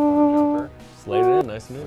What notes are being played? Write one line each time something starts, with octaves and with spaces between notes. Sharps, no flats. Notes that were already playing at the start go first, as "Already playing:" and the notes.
Already playing: D4
F#4